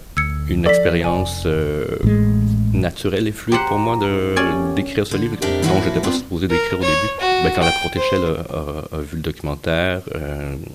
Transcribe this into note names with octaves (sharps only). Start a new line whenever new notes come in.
D2 E6 G#6 C#7
F3 A4 D5 B6
F1 G#5
A1 A2 G#3
G4 C5 F#5 A#5
G#2
A3 A#3 C#4 G4 D5 G#5
D3
F2 D4 G4 A#4 E5
A2 E3 F3 A#3 E4 F#4
B3 C4 D4 F4
A#4
C#5
F#4
G5
C5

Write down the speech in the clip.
une expérience euh, naturelle et fluide pour moi d'écrire ce livre dont je n'étais pas supposé d'écrire au début. Ben, quand la courte échelle a, vu le documentaire, euh,